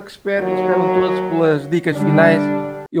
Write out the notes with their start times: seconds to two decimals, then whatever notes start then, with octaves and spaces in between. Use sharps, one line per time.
0.38 D#2 F#3
1.92 D3 G3 D4